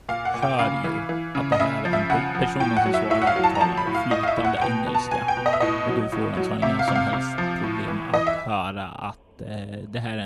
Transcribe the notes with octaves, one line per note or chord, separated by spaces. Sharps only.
A#2 F5
F#5
A#2
G5
C#3 F5
E3
E3
C#3
D#5
C#3 E5
F3
E5
C#3 F#5
F3
A2 G5
F#5
F#3
E5
A2 E5
F#5
F5
F#3
A5
A#5
F3 A5
B5
A2
F5
A2 D#5
F5
E5
A2
F#5
F#5
B2 G5
B2
A5
B2 G#5
G5
B2
D#5
E5
A2 D#5
F#3
A2
F#3
C3 E5
F5
C3
F5
C3
F3
A2
E3
E3 D#5
E5